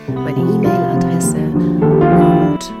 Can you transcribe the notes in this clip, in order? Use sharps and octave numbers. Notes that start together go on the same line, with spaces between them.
C2
C3 F3
C2 F4
C3 F3
D#2
D3 F3
D#2 A4
G4
F4
D3 F3 G4
D4